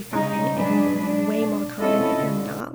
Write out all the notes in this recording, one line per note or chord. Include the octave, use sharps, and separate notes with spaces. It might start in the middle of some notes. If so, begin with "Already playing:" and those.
C#3 G3 D#4
G#2 F#3 D4 G#4 B4
D4
C4 C#4 E4 F4 A4 D#5
D3